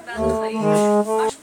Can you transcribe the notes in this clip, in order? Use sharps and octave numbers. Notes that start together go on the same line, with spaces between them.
D#2 A3
A3
D#3 G#3
A3